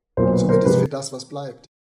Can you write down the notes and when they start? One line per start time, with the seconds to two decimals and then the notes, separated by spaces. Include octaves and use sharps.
0.17 B1 A#2 F#3 A#4 C5
0.33 B4
0.49 A#4 C5
0.65 C3 F3 G#3 B4